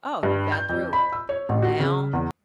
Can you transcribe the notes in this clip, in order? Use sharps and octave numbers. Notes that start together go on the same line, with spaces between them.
G2
G6
F2
B5
E6
C#5
A1
F#4
C#3
E2